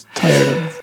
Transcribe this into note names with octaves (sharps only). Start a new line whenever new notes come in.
B4